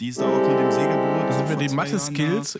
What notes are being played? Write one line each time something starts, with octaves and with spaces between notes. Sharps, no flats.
G3 G#3 C4 E4 G4 A4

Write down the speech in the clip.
Die ist da auch mit dem Segelboot. Das sind wir die Mathe-Skills.